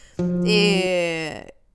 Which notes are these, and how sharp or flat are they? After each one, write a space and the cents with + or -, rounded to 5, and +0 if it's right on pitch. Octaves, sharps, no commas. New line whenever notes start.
F3 +20